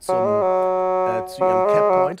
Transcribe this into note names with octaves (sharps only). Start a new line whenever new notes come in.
F#3
G#3
F#3
F#3
G#3
F#3